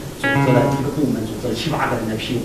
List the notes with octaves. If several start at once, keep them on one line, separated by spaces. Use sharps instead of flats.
C#4
C#3
C#3